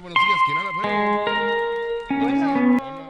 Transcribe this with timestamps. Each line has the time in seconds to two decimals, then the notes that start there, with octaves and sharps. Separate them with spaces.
0.16 C6
0.84 G#3
1.27 A#4
2.10 C#4
2.55 B3